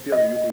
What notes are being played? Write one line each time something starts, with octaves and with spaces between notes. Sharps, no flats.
D#5